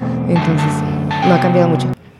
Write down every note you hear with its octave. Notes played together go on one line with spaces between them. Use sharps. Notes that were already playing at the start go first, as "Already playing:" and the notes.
Already playing: E2 B2 A3 C4
F#2 D3 A3 A5
A5
A5
C3 F#3 B3 G5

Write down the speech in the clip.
Entonces, no ha cambiado mucho.